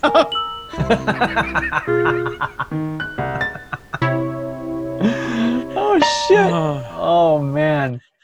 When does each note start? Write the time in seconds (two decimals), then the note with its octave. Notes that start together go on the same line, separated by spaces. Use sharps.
0.07 A#4 G#5
0.32 E6 F#7
0.73 C2 E4
1.87 B2 F4 G#4 A6
2.71 D#3
3.00 F#6
3.18 C2
3.41 A6
4.02 C3 E4 C#5
6.02 D5 A#5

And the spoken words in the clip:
up. oh shit. Uh, Oh man.